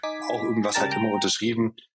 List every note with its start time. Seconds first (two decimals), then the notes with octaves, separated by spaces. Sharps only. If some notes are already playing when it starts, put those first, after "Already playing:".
0.03 D#4 G#5 D6 B6
0.74 C#3 G3 G4 A#4 A5 A6
0.92 G5 A#5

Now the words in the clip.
auch irgendwas halt immer unterschrieben,